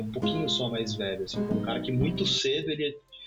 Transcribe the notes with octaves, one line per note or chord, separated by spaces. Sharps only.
G#3 F4
B2 G#3
F#3 B3 D#4
C3 F#3 G3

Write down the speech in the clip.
um pouquinho só mais velho, assim. Então, um cara que muito cedo ele,